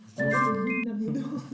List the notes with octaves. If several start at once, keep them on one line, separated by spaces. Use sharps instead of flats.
D5 A6
C6 D6 G6 C7
A4
C7 D#7